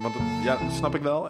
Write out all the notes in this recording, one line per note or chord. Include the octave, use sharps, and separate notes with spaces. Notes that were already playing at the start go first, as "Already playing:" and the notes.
Already playing: A4
F2 C#3 F#3 A#3
C2 C3 E3